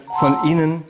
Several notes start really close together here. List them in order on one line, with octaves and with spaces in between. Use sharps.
A#5 F#5 A5 C6 E6